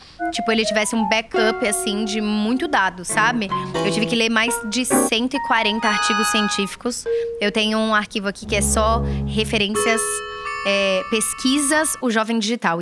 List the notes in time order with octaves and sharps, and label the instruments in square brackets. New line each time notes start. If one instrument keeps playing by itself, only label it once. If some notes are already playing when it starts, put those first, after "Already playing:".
[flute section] E4 F5 F#6
F5
D#5 E5
B5
G#5 A5
[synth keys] F#4 F5
[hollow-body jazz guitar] D#3 F3 A3
C#2 F#3 C6
[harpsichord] E3 C#4 [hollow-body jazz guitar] F4 G4 A#5
[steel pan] A#4
A#3 C4 D4 F#4 G4 C#5
[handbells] A#5 A#6
[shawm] G#5 [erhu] D#6 [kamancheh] F#6
[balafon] A#4
[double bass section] C#2
[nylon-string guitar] G#4 B4 [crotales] C#6 E6 A6
[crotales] D6 A6 C#7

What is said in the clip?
Tipo, ele tivesse um backup, assim, de muito dado, sabe? Eu tive que ler mais de 140 artigos científicos. Eu tenho um arquivo aqui que é só referências é, pesquisas o jovem digital.